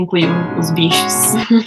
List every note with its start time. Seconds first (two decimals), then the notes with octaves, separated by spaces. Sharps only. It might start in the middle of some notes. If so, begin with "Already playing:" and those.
0.20 G#2 C#3 G#3 C#4
0.32 B2
0.44 G#2
0.56 B2
0.73 B2
0.91 G#2 G#3 C#4 F#4
1.14 B2
1.26 C#3